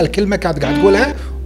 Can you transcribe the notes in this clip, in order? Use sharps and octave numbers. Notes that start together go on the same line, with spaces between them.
D4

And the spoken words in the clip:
الكلمة كانت قاعد تقولها